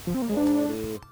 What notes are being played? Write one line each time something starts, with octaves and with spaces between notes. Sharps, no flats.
F3
C4
A#3
G#3
D4